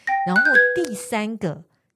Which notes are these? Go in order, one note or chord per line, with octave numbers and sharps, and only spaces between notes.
G5 A#6
F#6
G6
B4 G#6